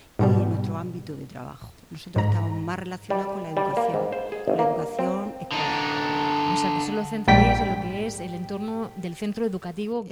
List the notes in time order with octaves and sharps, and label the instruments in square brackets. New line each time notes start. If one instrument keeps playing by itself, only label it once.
[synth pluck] G#2 B2 G3
G#2 A#5
[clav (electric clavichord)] G3
G3
A#3
G#2
C5
G#4
G1
A#3
C4
[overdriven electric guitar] D3 D#4
[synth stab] A#1 G#2 G3 G5 B6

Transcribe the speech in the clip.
y nuestro ámbito de trabajo. Nosotros estamos más relacionados con la educación, con la educación escolar. Ah, O sea, que solo centrarías en lo que es el entorno del centro educativo,